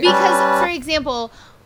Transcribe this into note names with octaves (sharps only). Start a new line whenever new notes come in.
G3 C#4 B4 A5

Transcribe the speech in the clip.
Because, for example,